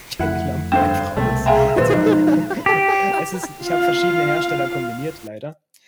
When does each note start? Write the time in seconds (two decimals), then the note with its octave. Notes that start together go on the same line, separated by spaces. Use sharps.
0.19 F2 A3 E4 F#5
0.72 G2 D3 C5 G5
1.17 C2 B2 A3 A#3 C4
1.46 G#4 E5 F5 G5 G#5 A#5 C6
1.78 A#2 D#3 F#3 D#4 B4 C5 C6
1.93 B1 F3 F#3 G#3 D#4 D#5
2.66 G4
3.64 F4 F5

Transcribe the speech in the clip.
gehen die Lampen einfach aus. Also, es ist, ich habe verschiedene Hersteller kombiniert, leider.